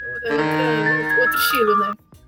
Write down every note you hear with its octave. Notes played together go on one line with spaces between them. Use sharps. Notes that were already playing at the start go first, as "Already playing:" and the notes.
Already playing: G#6
D3
D#3
A6
G#6
E6
F6
D#6
D6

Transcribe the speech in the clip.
é outra, outro estilo, né?